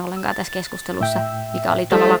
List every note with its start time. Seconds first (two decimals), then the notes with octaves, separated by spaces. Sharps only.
0.16 E6
0.31 A6
1.01 A2 E5 G5
1.92 G3 A3 D#4 A4 C5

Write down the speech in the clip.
ollenkaan tässä keskustelussa, mikä oli tavallaan